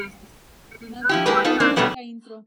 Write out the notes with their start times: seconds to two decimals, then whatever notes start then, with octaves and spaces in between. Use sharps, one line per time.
1.09 F3 E4 G4
1.26 G#3 A#3 G4 A#4 B4
1.44 B3 D#4 F4 A4
1.60 A#3 C4 D4 D#4
1.76 B2 F#3 G3 A3 B3 C#4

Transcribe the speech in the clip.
El intro Nancy grabó nuestra intro.